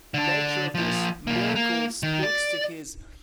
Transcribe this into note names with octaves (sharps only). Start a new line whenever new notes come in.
D3 D4
F3 A#3
B1 A#3
A#3
D#3
D5